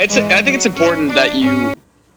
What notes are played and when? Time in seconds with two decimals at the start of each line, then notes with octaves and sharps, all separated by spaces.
0.10 G#2 E3 G#3
0.44 F#3
0.76 G#2 E3 C#4
1.09 D4
1.42 G#2 C#4